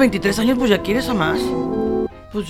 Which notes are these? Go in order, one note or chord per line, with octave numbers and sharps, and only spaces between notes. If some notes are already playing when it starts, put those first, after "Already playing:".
Already playing: E3 B3 B4
E4
E3
B3
B4
E4
E3
B3
F#4
C4
E3
A3
F#4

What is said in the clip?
23 años pues ya quieres a más. Pues